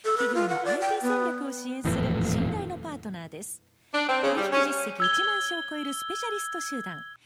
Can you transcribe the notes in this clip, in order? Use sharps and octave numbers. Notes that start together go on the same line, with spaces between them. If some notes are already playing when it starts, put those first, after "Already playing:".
A4
B4
F4
F#5
D5
G5
B3
D#1 F2 A2 E3
D4
C4
C#3
G3
C#4
E6 G#6 G7